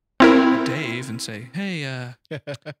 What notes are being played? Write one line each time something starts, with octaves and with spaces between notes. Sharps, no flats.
C4 E4 A#4